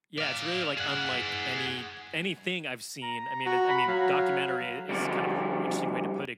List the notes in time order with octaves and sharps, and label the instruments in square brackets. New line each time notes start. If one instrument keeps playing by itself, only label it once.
[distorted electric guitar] D5 F5
G#4 F#5
[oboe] A#5
[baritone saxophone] F#4 [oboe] A#5
[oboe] B5
[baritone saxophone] F#3 [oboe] F5
[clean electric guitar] D3 F3 G3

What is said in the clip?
Yeah, it's really like unlike any anything I've seen. I mean, it, I mean, documentary is kind of an interesting way to put it